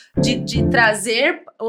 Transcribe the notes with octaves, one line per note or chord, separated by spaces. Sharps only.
D3 F#3 A3 C4
F2 D3 F3 A3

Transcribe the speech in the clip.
de, de trazer